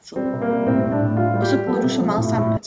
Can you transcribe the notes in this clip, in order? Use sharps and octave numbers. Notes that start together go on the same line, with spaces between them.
G3 C4
C3
A#3
G3
A2 C4
A2 C4
D4
A2
G3 F4
G3
G4
G3
F3 A4
C3
F3
A2
A2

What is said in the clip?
tid. Og så bryder du så meget sammen, at